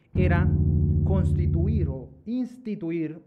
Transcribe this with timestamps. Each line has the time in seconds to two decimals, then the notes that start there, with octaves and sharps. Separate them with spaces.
0.15 F1 D2 G#2